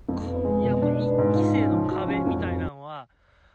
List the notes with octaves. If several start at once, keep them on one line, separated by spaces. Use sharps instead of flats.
F2
B3
G#3
B2
D4
B3
G#2
F4
C#4
F3
F#4
C#4
F2